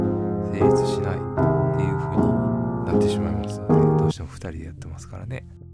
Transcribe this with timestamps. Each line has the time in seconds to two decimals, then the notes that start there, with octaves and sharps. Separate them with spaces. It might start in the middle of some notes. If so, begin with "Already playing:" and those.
Already playing: G#2 F3 C4
0.60 C3 G#3 C4 G#4
1.37 C2 C3 D#3
2.15 C2 A#2 F3 G#3 C4
2.92 G#2 G#3 C4 G#4
3.69 D#2 D#3 A#3 G#4